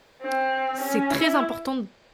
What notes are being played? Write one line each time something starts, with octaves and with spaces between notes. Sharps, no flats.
C4
C#4
E4